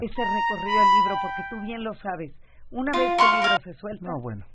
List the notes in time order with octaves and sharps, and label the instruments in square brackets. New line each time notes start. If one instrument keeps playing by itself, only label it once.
[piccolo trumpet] A#5
B5
G5
[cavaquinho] F4
F5 F#5 C6 C#6
A#4 F5